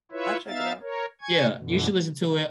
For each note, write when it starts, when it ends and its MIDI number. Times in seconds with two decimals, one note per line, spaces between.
0.12 0.37 64
0.12 0.37 65
0.12 0.37 71
0.12 0.37 73
0.12 0.37 76
0.47 0.72 59
0.47 0.72 63
0.47 0.72 76
0.47 0.72 77
0.47 0.72 93
0.82 1.05 70
0.82 1.05 73
1.21 1.47 80
1.21 1.47 85
1.21 1.47 92
1.57 1.87 42
1.57 1.87 47
1.57 1.87 50
1.57 1.87 52